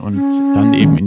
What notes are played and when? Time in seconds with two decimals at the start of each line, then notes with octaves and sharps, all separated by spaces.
0.13 C#4
0.80 D#3 F3 G#3